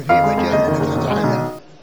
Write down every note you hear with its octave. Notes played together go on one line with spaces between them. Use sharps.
F2 F5
G#3
F2
F#1 D#5
D#3
F#1
B1
G#3
B1